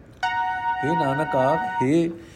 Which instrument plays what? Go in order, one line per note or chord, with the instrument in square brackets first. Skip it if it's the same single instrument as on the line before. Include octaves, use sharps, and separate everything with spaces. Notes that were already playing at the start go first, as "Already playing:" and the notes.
[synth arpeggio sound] F#5 A#5